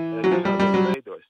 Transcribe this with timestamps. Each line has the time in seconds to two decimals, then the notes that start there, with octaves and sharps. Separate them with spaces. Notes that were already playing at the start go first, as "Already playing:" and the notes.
Already playing: E3
0.24 F#3
0.31 F3
0.45 G3
0.59 G3
0.74 F#3